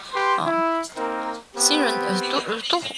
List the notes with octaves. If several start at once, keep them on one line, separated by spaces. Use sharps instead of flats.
G4 B4 C6
E4
A#3 C4 D#4 A#4
B3 C4 G4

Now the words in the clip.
啊，新人呃都都